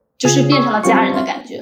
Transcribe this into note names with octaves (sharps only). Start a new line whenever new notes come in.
C#3 F4 G#4
C#6 E6
F#3 G3 C4 C#4 F4 C#6 C#7
E5 C6 F6